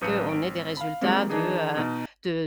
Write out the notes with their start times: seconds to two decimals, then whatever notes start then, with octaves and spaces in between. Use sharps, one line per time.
0.01 A1 F#3 B4 D#6 G6 C#7
0.29 G#1 D7
0.77 F5 B5
1.01 D#3 G3 G#3 A#3 C4
1.29 E3 D4 D#4 G#4
1.75 B2 D#4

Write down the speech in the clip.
que on est des résultats de euh, de,